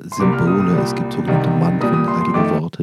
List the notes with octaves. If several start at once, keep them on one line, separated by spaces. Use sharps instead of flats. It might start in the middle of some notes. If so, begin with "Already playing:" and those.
C6
C2 C3 G3 A#3 D6
F6
D#6
D#6
C2 A#2 G3
C2 C3 D#3
A#2 G3 A#3 D#6
D#6
C6
C6
F2 D#3 A3 D6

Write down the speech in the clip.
Symbole, es gibt sogenannte Mantren, heilige Worte,